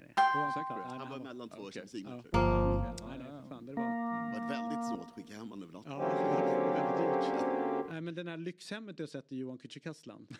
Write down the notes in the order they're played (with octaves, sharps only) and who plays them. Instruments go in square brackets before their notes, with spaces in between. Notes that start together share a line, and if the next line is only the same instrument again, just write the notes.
[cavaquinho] G5 C6
[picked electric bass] G1 [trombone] F3 [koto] A#3
[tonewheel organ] A#3
[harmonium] D3 F#3 A#3 C4 C#4 G4